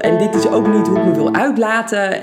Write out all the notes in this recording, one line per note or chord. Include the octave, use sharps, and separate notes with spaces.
A3
A2
A2
A3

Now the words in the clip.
En dit is ook niet hoe ik me wil uitlaten.